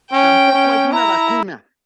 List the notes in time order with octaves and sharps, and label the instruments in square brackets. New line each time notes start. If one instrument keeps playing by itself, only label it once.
[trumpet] C#4 [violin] G5
[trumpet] C#4
[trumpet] E4 [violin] A#5